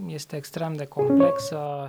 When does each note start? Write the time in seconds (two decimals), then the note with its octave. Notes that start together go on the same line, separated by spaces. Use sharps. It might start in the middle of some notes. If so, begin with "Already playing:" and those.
0.99 G#4
1.10 C#4
1.20 C#5